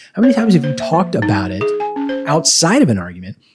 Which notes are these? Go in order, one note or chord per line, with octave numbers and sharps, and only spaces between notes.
C#5
A#3
C5
E5
F3
D#4
G#4
G#5
C#4
C5
E5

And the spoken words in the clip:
How many times have you talked about it outside of an argument?